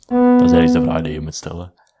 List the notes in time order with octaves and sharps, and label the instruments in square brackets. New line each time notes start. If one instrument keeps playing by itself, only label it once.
[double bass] B3